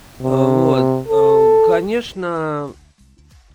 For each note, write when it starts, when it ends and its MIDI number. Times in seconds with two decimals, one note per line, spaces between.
0.21 1.01 48
1.08 1.79 69